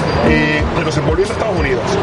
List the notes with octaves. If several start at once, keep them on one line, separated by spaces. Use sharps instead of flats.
A#3 E4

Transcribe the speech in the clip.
Eh, entonces, volviendo a Estados Unidos,